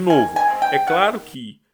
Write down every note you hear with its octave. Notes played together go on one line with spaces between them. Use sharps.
D#3 G#5
G#5
G#3 C4
G5
D#3 F#5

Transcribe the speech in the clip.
novo, é claro que